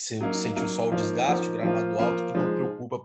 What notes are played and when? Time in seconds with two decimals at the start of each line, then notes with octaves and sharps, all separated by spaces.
0.21 F#3 A#3 D#4
0.56 F#3 A#3 D#4
0.92 F3 A#3 D#4
1.28 F3 A#3 D#4
1.63 F3 A#3 F4
1.99 F3 A#3 F4
2.35 F3 G#3 D#4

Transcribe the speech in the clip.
sentiu só o desgaste, o gramado alto, que não preocupa